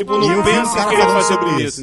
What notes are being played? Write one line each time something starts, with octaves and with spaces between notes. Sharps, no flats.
C4
F4
D#4
F4
D#4
A#3
F3
G#3
A#3
G#4
G#3 A#4